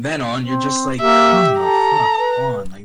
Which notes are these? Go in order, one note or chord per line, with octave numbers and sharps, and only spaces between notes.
C4
A#3 G4 E5
A4 A#5
B4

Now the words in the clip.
then on you're just like come the fuck on. Like